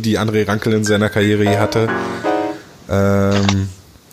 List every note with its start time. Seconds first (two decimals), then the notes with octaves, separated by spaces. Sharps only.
0.86 G6
1.20 G#6 C7
1.46 D#4 B4 D5 F5
1.88 F#2 A#2 G4 F#6 G#6
2.24 D#4 E4 G#4 C5 D5 F#5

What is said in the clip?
die André Rankel in seiner Karriere je hatte. Ähm,